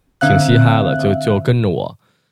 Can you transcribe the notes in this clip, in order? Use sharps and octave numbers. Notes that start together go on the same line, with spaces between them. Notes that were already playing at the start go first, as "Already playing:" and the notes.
D3 C4 E5 F5 F#6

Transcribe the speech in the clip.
挺嘻哈的，就就跟着我，